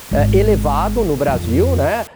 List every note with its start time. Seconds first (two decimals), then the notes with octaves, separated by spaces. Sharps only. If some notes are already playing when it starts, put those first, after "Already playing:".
0.11 G#1
1.28 F2